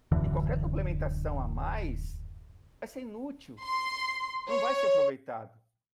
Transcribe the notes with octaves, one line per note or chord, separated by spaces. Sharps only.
D1 F#2 D3 E3
C6
C#5